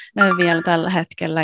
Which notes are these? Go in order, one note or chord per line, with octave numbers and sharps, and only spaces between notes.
F6
D6
A6
G#6